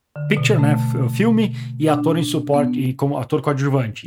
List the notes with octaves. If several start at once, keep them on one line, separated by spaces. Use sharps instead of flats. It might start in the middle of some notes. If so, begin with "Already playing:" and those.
D3
B2
A3
D4
B3